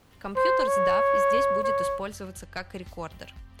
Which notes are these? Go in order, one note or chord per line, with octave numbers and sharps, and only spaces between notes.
C5
C#5
C#5